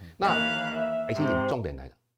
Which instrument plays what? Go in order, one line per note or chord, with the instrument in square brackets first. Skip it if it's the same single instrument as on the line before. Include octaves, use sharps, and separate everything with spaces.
[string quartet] D#2 E3 A#3 F5 F#6
E5
G#2 C3 C4